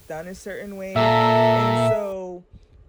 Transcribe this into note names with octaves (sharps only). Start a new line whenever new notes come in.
A#2 A4 E5 A#5